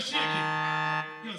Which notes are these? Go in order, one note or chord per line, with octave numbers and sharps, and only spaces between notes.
D#3 A5